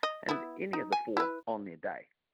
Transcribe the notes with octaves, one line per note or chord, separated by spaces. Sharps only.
D#5
B3 E4
D#4
G#5
E4 B4